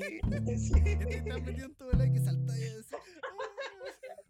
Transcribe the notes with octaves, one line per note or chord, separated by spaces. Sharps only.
D2 A2
D#2
C3 E3